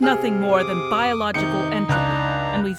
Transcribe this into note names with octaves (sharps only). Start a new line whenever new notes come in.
C3 G#4 F6
A2
D6 D#6
C3 D#3 D#4 G6 C#7
C#2 D4 A#5 F#6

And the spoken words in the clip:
nothing more than biological entropy, and we've